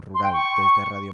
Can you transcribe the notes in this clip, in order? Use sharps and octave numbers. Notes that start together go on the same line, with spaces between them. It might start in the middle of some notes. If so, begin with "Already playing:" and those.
C6
G5
C#6